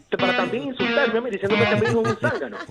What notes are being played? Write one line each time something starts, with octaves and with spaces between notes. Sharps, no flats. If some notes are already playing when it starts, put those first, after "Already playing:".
B3
B3
A#3
G#3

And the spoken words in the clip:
para también insultarme a mí diciéndome que mi hijo es un zángano.